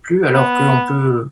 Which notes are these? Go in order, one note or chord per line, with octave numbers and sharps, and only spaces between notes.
B3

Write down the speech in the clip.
plus, alors qu'on peut,